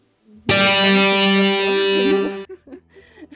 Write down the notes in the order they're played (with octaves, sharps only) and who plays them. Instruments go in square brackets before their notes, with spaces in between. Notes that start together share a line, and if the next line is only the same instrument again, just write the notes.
[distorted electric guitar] G4 D5